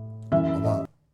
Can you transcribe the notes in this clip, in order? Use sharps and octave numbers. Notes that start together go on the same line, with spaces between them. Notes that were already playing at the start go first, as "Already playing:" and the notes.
Already playing: A2
F#2 E3 E5
D#5